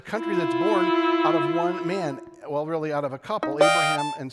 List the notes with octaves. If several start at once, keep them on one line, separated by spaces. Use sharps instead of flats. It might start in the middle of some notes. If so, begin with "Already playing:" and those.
E4 F4
D#4
D5 D#5 F5 G5
A5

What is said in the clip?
country that's born out of one man, well, really out of a couple, Abraham and